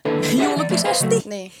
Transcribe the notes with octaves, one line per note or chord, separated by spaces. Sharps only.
D#2 D3 D4 E4 A4 B4
F4 G4 G#4 E5 F#5
E3 D5
F3 A3 B4 C#5 D5 E5
B4 C5 D#5 F5 B5
C#3 F#3 A3